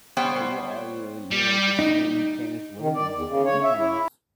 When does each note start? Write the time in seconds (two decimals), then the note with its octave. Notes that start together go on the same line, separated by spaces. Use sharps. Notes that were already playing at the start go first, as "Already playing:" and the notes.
0.17 G3 B3 C5 C#5 G5
1.31 G3
1.79 D#4
2.78 D#3
2.94 D5
3.13 E2
3.27 C#3
3.45 C#5
3.63 E5
3.78 E4